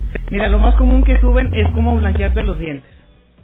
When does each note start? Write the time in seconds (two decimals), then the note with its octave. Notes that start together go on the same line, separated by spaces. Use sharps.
0.01 E1
0.46 G#1
1.45 E2
1.65 D#2
2.16 B1
2.41 F1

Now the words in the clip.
Mira, lo más común que suben es cómo blanquearte los dientes.